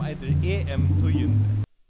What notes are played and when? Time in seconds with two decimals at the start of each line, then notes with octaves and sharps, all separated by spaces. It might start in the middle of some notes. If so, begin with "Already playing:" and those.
Already playing: D3 F3
0.28 F2 D3
0.78 F#2 D3 B3
0.90 D4
1.02 B3
1.15 D4
1.27 G#2 B3